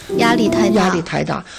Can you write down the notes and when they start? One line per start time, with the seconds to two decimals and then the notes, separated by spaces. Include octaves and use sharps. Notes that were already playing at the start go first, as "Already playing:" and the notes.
0.09 D#3 F#3 G4
0.28 E4
0.46 A#2 E4
0.56 F4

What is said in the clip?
压力太大，压力太大。